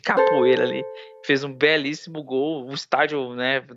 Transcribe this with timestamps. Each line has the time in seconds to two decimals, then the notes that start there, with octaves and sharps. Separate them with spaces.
0.17 A4 C5